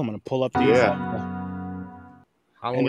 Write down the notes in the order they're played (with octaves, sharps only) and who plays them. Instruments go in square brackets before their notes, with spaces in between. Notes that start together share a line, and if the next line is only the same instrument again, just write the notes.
[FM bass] F#2 [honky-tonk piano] C#3 B3 F#4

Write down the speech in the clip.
I'm gonna pull up these. Yeah. uh, Halloween